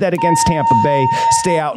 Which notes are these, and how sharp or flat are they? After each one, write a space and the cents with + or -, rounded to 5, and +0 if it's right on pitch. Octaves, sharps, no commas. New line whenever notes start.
A#5 -25